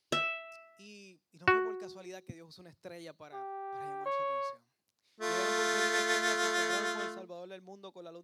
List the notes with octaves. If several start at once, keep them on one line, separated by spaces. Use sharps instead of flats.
E5
F#4
G4
C#5
A3 F4